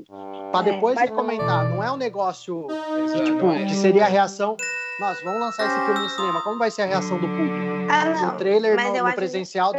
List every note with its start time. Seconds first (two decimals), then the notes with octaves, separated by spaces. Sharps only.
0.10 G2
1.08 A3
1.39 B2 E3 D5
2.68 D#4
3.55 G3
4.59 B4 A#6 E7
5.26 E6
5.59 C#4 G4 C5 A#6
5.96 E6
6.18 F4 A#5 D#6
6.86 D3 F#3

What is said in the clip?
para é, depois é, mas... ele comentar. Não é um negócio de, tipo, é, que seria a é. reação nós vamos lançar esse filme no cinema, como vai ser a reação do público? Ah, não, o trailer no, no presencial que...